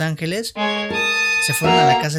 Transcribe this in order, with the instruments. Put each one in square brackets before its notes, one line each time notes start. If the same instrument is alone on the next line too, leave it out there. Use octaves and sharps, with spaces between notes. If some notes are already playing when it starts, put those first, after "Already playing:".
[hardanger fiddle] G#3 C#5
[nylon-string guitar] A#4 [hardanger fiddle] A5 D#6
[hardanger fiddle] A#3 A#5 [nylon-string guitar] B3 F#4 E5